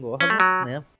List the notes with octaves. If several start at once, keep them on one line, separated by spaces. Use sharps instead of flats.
C#4
A3
F#3